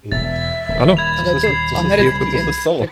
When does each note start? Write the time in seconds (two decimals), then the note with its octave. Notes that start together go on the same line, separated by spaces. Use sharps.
0.12 E1 E5 A6
0.69 D#1
0.97 B5 G#6 F7
1.44 G#6 C7
1.99 C2 C#3 G3 G#6